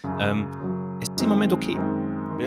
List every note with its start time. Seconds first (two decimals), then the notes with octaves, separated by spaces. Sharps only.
0.04 F#2 C#3 F#3
0.60 F#2 C#3 F#3
1.17 F#2 D#3 G#3 C4
1.74 F#2 D#3 G#3 C4
2.31 D#3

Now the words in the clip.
Ähm, es ist im Moment okay. Ja.